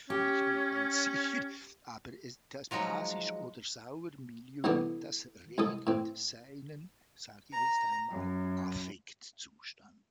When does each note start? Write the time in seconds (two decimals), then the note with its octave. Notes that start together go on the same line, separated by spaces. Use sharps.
0.10 C#4 G4
2.71 F3 F#3 G#3 D#4
4.64 C2 D3 E3 B3 D4
5.58 C2 G#3 A4 D#6
5.87 A2 C4
7.51 A#5
8.13 F#2